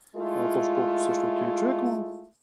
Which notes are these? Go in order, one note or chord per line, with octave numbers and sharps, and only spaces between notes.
G#3 A3 E4 F4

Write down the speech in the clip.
а, точно колко часа ще отиде човек, но